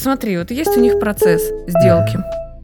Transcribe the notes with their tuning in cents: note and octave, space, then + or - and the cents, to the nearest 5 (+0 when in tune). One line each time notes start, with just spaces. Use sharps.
G#4 -40
A4 -35
E5 +10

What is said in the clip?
Смотри, вот есть у них процесс сделки.